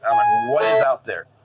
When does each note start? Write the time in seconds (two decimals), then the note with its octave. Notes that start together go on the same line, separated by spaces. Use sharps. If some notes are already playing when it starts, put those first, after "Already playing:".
0.11 G#5
0.61 A4 C#5 E5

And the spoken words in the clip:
I'm like, what is out there?